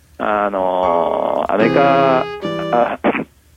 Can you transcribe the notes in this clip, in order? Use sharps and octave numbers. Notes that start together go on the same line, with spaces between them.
G#4 C#6
C3 E3 C4 G#4
E3 G3 D5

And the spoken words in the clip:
あのー、アメリカ、あ